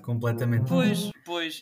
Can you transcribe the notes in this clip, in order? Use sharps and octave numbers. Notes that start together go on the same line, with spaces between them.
A#2
C3
F3
G#3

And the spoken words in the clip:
completamente. Pois, pois.